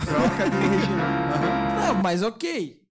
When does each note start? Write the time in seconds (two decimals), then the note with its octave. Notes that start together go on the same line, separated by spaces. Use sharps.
0.06 C#2 C#3 F3
0.52 C#2 C#3 F3
0.97 C#2 C#3 F3 A#3 E4
1.41 C#2 C#3 F3 A#3 E4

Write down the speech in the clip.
Troca de região. Aham. Não, mas ok.